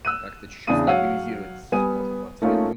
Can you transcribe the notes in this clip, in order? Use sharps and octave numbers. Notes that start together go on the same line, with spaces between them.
E6 F#6 D#7
E2 C#3 D4 E4 D#6 D#7
F#3 C#5 F5 F#5 E6 D#7
G3 B3 G#5 D#6 D#7
A3 A#3 C#4 D#4 F4 A4